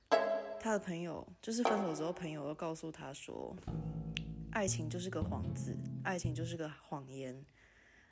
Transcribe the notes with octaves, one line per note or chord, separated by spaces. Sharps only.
G#3 C#5 E5
F#3 G5
A1 D#3 E3
A#2
F2 G#2 G#3 A3
C3 E3 G#3 A3
B2